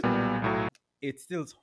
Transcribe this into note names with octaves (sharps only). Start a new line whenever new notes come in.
B1 A#2 G3 B3
B1 A2 F#3